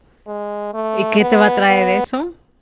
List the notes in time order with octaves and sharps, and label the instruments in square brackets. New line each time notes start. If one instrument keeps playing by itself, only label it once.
[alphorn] G#3
A3
B3
B3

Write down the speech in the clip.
¿Y qué te va a traer eso?